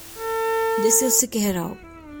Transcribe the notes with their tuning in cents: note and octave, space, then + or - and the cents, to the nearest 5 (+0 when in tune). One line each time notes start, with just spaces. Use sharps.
A4 +40